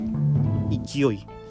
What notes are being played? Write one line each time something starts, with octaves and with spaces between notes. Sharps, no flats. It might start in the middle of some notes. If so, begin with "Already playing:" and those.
Already playing: A3
D3
G#2 B3
G#2